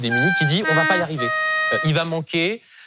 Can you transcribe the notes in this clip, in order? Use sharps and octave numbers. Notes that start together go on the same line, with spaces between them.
G5
D#4
D#5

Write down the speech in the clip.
démunis, qui dit on va pas y arriver. Euh, il va manquer